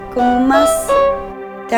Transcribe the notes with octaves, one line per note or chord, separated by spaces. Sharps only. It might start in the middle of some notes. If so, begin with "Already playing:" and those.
F#5
E5
C#5